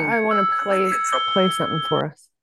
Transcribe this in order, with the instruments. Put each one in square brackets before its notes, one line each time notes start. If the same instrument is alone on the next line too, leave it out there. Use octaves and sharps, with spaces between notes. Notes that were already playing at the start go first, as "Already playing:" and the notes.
Already playing: [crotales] C#7
G#6
E6
G#6
E6
G#6
G7
G7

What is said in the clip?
I want to play play something for us.